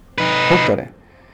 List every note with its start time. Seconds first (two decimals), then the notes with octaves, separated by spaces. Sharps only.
0.18 D#4 B4